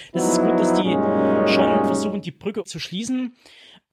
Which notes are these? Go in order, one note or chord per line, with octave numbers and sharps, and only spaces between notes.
F3 F#3 B3 D#4 E4
F#2 A#2 G3 G#3 C#4 D#4